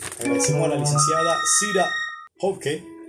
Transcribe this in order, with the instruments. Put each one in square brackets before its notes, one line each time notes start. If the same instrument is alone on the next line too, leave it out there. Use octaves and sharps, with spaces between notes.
[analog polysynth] C#4 [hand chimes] B4 A6 D7
[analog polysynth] D3
[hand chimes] D#6 E6
[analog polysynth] A#6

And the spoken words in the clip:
agradecemos a la licenciada Cira Hoke,